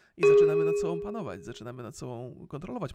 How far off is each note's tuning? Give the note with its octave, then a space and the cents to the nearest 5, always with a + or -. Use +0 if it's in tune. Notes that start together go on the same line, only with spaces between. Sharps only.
G#4 -25